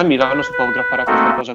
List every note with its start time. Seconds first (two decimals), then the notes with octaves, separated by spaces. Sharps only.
0.20 B4
0.53 B4
1.07 A3 A#3 C4 D#4 F#4 A4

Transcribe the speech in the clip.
me Milano si può aggrappare a questa cosa